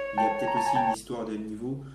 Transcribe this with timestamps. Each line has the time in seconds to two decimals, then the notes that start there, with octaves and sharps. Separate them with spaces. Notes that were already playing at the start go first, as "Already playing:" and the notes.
Already playing: C#5
0.18 G5 A5
0.48 A#5
0.57 A5
0.66 G#5 A#5
0.75 G5 A5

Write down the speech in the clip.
Il y a peut-être aussi une histoire de niveau.